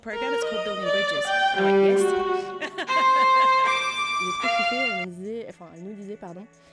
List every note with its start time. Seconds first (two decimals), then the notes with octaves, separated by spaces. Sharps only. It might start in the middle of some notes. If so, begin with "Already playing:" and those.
0.13 A#4
0.45 D#5
0.86 D5
1.28 G5
1.58 G3
1.99 F#4
2.87 C5
3.66 D6
4.42 F5